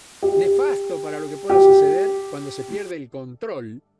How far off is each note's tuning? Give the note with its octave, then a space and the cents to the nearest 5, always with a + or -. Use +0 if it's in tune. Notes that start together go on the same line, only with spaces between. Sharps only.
G4 +20
G4 -5